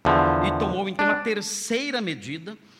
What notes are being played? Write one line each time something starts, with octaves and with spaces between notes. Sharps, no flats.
E2 D3 F3
D4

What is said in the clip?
E tomou então a terceira medida,